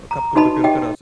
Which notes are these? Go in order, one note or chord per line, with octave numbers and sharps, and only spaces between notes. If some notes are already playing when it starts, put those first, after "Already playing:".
A#5
D#4 F#4 B4 D#5 A5 B5
G4 D#5 G5